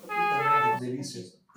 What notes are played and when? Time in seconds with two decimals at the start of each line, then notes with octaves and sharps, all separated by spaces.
0.09 G#4
0.39 A4